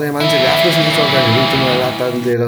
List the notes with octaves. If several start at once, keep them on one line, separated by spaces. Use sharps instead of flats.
D2 E4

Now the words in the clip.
यहाँ मान्छेले आफ्नो सिँढी चढ्दाखेरि तिमीलाई लात्ता लिएर